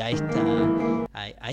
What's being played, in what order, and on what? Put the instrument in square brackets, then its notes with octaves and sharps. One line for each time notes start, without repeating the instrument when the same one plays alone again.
[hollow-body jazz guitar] G#2 [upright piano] D#3
[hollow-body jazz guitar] A#3
[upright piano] E3
[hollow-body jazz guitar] A#3
[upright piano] E3
[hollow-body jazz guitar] G#2
[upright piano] E3 [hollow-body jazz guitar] A#3